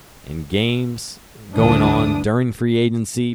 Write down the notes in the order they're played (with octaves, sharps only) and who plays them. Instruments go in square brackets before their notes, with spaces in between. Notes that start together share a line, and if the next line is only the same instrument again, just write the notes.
[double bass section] D2 G2 E3 [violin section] D4 D#6